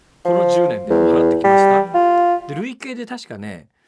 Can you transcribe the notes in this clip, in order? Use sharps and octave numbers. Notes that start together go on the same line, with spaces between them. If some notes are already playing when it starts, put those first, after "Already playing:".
F3
E2
G3
F4